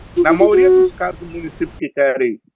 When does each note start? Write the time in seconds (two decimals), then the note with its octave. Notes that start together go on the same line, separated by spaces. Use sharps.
0.16 F4
0.28 E4
0.40 F4
0.52 F#4